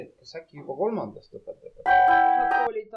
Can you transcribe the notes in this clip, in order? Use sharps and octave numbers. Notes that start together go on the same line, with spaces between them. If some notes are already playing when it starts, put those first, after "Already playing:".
C#5 F#5 G5 B5
E4 G5
D#5 G5 A#5